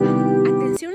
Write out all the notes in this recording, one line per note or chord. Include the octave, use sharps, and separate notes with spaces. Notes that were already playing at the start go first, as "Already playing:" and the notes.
Already playing: C3 D#3 G3 B3 E4 G4